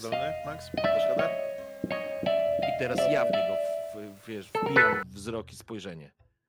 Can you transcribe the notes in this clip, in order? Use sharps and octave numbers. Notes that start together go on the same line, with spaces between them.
D#5 F5
D#5
D5 E5
C#5 D#5
C#5 D#5
D5 E5
D#5 F5
D5 E5
D5 E5
A4
A#4
A4 B4